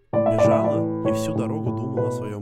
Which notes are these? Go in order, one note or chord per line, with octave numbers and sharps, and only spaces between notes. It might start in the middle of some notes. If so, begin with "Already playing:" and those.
A2 D5
E5
D5
A2
E5
D5
E3
A2 C#5
A2
A2
B2 B4